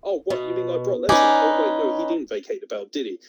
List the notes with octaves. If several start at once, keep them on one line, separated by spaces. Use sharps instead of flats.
B2
C#4 D#4 B4 D5 G#5